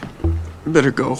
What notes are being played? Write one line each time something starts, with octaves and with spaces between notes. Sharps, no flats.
E2